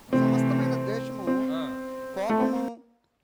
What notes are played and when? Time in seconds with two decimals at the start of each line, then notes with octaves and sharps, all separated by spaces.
0.12 C3 E3 A3 C4
1.27 C4
2.30 A3
2.41 C4